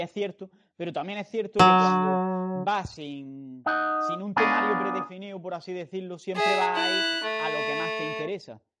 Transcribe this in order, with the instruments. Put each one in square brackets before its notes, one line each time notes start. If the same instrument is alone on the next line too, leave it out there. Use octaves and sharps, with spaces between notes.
[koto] F#3
[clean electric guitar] D#4 F#5
B3 D4 F4 G#4 A#4 C#5
[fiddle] G#4 E5
E4 F#6
A3